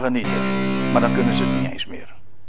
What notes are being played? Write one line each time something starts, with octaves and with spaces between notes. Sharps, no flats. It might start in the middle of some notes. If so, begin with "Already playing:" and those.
C3 G3